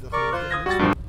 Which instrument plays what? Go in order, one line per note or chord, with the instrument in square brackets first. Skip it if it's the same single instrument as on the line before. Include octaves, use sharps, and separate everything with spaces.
[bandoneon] A#4 D5 C#6
[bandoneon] F4 C5 [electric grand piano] F#6
[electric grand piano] D#6 G#6 A#6
[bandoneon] G3 [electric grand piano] F#4 A6
[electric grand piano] G2 A#2 F3